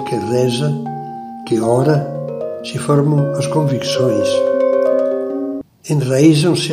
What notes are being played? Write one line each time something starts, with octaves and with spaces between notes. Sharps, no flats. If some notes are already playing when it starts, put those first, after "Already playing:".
Already playing: G#4 G#5
F4
A#3
A#3
G#4
F4 G5
A#3
A#3
G#4
F4 F5
C5
A#3
C5
A#3 C#5
C5
G#4
A#4
F4 D#5
A#3
A#3
G#4
F4 C#5
A#3
G4
C4
C#5
G4 C5
C#5
C4
C#5
G4 C5
C#5
C4
C5
G4 C#5
D#5
C4
D#5
G4
C#4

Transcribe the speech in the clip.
que reza, que ora, se formam as convicções, enraizam-se